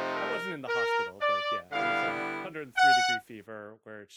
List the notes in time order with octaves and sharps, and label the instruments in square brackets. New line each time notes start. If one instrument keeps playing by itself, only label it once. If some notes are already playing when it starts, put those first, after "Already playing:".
Already playing: [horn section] C3 F3 A3 C4 D#4
A#4
A#4
D5
D3 G3 B3 E4 F5
F#5